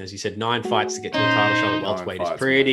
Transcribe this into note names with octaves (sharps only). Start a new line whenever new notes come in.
G#3 A3 F#4
A#2 C#4 D#4 C5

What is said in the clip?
As you said, nine fights to get to a title shot at welterweight is pretty